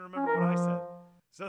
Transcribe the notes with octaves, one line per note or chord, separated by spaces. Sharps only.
C#4
A#4
F3